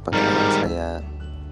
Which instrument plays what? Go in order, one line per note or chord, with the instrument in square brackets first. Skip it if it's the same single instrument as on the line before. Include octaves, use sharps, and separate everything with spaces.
[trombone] G#2 [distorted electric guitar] D#3 G3 [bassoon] A#4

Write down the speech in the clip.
pengalaman saya